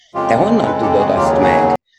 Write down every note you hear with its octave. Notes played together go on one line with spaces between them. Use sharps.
F2 C#3 F3 G#3 F4 G4
A4 B4
G4 A4
F#4 G#4
D#2 C#3 F#3 F4 G4
F#4 G#4